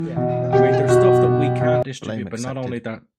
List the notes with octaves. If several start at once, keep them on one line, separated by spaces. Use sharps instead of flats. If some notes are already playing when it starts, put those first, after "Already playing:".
Already playing: E3
B2
B2 G4
B2 F#4
B2
B2